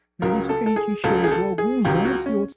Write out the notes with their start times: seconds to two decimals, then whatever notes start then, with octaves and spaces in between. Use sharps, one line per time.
0.22 C#2 C#3 F#3 A#4
0.49 A4
0.66 A4
0.76 G#4
1.04 C#2 C#3 F#3 A4
1.24 G#4
1.31 A4
1.58 G#4
1.85 C#2 C#3 F#3 G4
2.05 F#4
2.26 C#4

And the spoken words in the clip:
Né? Isso que a gente enxergou alguns antes e outros